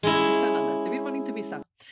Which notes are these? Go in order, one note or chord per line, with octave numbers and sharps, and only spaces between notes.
G#3 C#4 E4